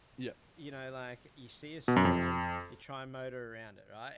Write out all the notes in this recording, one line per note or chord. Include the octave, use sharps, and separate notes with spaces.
B2
F#2
F2